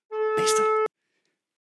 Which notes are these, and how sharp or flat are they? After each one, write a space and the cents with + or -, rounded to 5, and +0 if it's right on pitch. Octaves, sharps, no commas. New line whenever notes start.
A4 -25